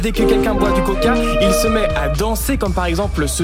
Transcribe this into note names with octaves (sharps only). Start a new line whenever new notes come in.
D#3 C4 G4
F3 C4 C5
D#3 A#3 D#5
D#3 A#3
D#3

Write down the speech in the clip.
Dès que quelqu'un boit du coca, il se met à danser, comme par exemple ce